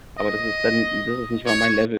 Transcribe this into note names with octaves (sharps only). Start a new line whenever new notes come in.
D#5
C#5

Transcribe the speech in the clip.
Aber das ist dann, das ist nicht mal mein Level.